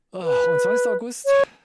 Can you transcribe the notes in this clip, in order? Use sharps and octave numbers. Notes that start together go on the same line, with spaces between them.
B4
C#5